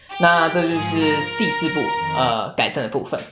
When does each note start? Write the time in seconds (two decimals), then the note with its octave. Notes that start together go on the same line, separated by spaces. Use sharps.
0.11 G4
0.72 G#2 F3 G#4
1.03 A#4
1.95 F2 D#3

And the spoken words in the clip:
那这就是第四步，呃，改正的部分。